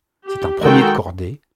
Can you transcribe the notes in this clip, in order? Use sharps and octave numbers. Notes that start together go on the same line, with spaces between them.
G4
D#3 G#3 F#4 A4 G5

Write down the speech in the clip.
C'est un premier de cordée.